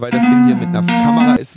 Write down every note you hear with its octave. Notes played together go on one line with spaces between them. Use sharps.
A#3
B3
F3
A#3
B3